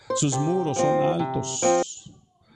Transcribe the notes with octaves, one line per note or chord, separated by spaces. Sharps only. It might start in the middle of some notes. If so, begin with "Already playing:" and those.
C5
C3 G4
F3 C4
C3
F3 C4